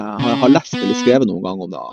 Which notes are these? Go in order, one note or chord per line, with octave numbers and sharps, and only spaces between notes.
C#3 C#4
B3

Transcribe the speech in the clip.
har, lest eller skrevet noen gang om det.